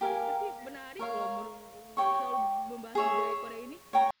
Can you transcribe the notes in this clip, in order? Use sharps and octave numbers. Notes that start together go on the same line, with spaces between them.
G4 A#4 F5 G#5
A#4 C#5 F5
G4 C#5 G5 C#6
G#4 C#5 E5
C#5 G5 A#5